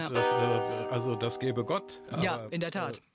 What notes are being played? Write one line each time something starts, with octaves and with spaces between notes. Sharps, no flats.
B3 D#4 G4 B4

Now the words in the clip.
Ja. Das, äh, also das gäbe Gott. Aber, ja, in der Tat.